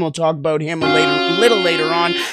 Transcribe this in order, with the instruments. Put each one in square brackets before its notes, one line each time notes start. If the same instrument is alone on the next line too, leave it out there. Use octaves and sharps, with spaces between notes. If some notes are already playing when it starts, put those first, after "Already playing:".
[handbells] C#4 F#4 F6 [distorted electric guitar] F4 F5